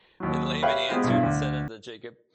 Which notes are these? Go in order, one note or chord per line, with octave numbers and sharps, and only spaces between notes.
D#2 F#3
G4 B4 C#5 E5 F5 G5
G#3 B3 F4 G4 C5
B1 E2 G2
D2